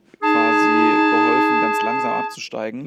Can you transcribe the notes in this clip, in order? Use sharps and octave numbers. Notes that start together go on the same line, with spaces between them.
D#4 G#4 A5